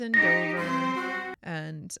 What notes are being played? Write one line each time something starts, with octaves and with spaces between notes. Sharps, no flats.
D#4 G4 A#6
G3 C4 C5 C6
F#4